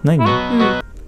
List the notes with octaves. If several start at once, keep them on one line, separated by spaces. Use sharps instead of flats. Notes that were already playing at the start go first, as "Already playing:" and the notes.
E4
B2 F#3 B3 F#4
B2 F#3 B3 F#4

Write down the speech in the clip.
ないの？うん。